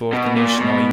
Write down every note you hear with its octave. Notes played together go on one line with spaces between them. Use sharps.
B2
A#2
B2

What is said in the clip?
worden ist, neue